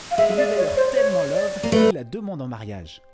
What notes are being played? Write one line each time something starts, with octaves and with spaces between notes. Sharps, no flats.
F5
G#3 E5
D5
C#5
C5
C#5
D5
A#3
A3 B4